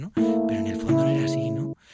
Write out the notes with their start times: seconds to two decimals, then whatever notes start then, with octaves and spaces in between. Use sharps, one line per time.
0.17 A3 A#3 E4
0.88 C#3 E4